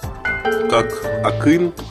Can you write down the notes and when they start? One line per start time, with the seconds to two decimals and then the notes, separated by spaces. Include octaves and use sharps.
0.25 F#6 C7
0.45 A#3 G#4 A4 G5 G6
0.79 B2 A#6
1.04 A2 D5